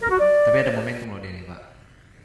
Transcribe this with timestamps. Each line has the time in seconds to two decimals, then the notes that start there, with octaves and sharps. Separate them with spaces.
0.01 A#4
0.10 F#4
0.19 D5